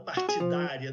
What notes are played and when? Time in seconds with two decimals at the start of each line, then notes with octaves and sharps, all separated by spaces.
0.17 F#4
0.29 G#4
0.40 F3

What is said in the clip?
partidária,